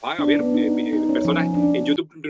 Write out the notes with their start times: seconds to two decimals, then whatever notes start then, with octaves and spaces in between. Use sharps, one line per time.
0.19 D4
0.39 B3
0.54 D#4
0.93 D#4
1.09 C#4
1.25 F3
1.54 D4